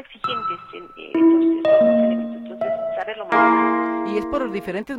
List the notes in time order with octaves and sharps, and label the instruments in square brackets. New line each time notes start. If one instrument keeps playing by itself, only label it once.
[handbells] E6
E4
D#5
A#3
E5
[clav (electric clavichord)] A#3 [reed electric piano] E4 G#4 C6